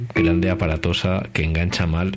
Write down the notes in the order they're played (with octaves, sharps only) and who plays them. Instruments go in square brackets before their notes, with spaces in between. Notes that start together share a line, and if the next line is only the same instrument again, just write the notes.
[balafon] E4